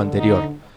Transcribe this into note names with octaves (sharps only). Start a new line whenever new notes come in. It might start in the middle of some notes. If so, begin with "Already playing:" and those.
Already playing: D3
D#4